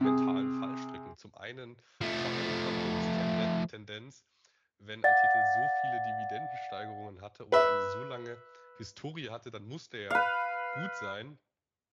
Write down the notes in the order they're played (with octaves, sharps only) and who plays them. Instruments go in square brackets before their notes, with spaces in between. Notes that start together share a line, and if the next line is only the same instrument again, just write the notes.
[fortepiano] C3 G#4
[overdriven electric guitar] F3 A3
[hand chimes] D5 F5 F#5 A6
[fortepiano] B4 E5
[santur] B4 F5